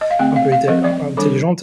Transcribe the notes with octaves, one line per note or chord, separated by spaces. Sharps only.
D#5
F5
D3 A3 C4 G5
F5
F5
F3 C4 D#5
D5
D#3 G3 D4 A4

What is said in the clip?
un peu intelligente.